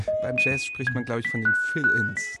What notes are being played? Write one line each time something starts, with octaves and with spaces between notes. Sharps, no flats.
D#5
D#7
G#6
B6
F#6
F#6
B6